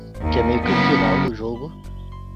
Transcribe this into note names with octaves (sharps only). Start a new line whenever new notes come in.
D#2
F#2 C#3 B3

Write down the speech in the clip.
que é meio que o final do jogo.